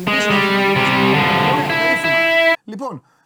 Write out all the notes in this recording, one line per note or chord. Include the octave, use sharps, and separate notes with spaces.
G#3
G3
C3 G3
D3 F3
E4
E4